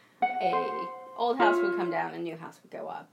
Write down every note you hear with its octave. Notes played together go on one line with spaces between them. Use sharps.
F#5
C5
F4 C#5 E5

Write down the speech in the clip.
Yeah. a old house would come down, a new house would go up.